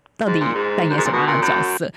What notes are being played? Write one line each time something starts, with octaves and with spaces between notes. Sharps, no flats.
G#2
A#2
G#2
F#2
G#2
A#2
B2
A#2
F#2